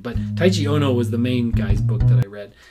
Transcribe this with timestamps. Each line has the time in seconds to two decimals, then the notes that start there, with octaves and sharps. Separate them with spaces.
0.15 G#2
1.53 A2
1.70 A2
1.77 A#2
2.00 B2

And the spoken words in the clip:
But Taiichi Ohno was the main guy's book that I read,